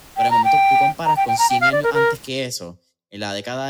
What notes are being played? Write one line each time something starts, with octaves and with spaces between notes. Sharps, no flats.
G5
A#5
G5
A#5
G5
G5
A#5
G5
F5
D5
A#4
A#4